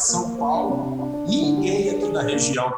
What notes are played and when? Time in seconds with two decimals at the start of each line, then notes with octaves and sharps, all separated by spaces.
0.09 A#3
0.24 A#3
0.38 A#3
0.54 D4
0.69 C3
0.83 C3
0.99 D4
1.13 D4
1.28 D4
1.43 D3
1.57 G3
1.73 G3
1.87 D4
2.02 G#4
2.17 D4
2.32 A#3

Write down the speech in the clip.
São Paulo, ninguém aqui na região